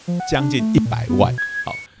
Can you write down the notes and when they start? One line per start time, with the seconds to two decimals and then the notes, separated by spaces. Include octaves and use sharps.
0.08 F3
0.20 F#5
0.40 D4
0.59 A3
0.86 A#2
1.09 B3
1.23 B2
1.38 G#6
1.66 C#7